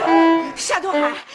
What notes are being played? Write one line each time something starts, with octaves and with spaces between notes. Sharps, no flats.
E4
D4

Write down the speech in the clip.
夏东海，